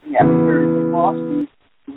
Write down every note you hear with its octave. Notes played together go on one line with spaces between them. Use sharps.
C#3 E3 B3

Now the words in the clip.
We haven't heard Wall Street.